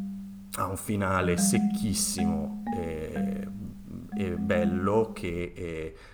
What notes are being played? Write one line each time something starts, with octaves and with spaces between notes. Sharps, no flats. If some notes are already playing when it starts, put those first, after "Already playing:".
Already playing: G3
F3
G3
G#3
G#3
A#3
G3
G#3
G#3
G#3
G3